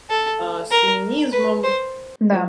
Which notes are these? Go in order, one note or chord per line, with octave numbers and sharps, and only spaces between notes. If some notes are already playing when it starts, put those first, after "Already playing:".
A4
A#4
B4
C5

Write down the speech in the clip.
а, с феминизмом, да.